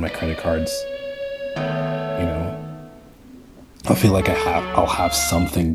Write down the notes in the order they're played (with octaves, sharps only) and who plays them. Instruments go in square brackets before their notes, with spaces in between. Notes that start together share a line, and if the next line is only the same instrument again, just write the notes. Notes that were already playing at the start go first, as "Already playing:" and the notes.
[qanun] B4 [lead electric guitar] D5 D#5
[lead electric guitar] C#5
[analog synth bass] D#3 [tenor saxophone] A3 [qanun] B3 G5
[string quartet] F#3
A4
F#3
F5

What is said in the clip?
my credit cards. You know, I feel like I have I'll have something